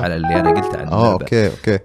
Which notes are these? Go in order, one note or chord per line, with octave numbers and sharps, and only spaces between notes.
G5
E4
G#4
F#4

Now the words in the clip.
على اللي أنا قلته عن آه. okay okay.